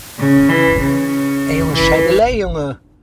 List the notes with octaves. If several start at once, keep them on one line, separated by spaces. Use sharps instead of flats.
C#3
E3
C#3
E3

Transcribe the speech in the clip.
Oh Mann. Ey, Junge, Shadilay, Junge.